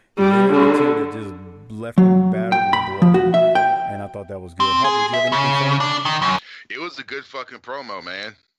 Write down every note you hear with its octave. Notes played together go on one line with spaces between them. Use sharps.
G3
D3
F#3
G5
B5
F3
F#4
E5
G5
C4
G#4
E5
C#3
D4
D#3
F#2